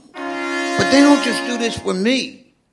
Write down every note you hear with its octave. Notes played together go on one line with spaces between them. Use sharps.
C#4 D#4 F4